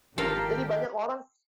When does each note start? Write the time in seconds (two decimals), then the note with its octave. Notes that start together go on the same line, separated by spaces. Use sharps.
0.18 G#1 D#3 F4 G4 A4 A#4 F5 A#5